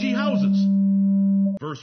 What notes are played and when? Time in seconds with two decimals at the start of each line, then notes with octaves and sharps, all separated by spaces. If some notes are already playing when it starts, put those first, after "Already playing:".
Already playing: G#3
0.26 G3